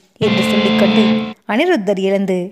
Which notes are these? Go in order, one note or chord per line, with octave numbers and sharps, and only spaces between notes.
A3 C5